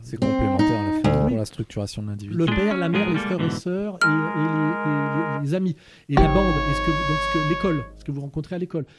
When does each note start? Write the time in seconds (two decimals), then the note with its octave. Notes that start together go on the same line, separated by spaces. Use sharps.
0.22 C4
0.59 D#4
1.04 D2
2.48 G#3 D4
2.71 C#4
2.93 G#2 F3 G#3 B3 G#4 A#4
3.14 G3 G#3 A#3 A4
3.38 G#2 B2 D3 E3
4.01 G#3 A#4 F6
6.17 G#1 F3 D#4 G4 C#5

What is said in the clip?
C'est complémentaire à la famille pour la structuration de l'individu. Le père, la mère, les frères et sœurs et, les, les, amis et la bande. Et ce que donc ce que l'école, ce que vous rencontrez à l'école.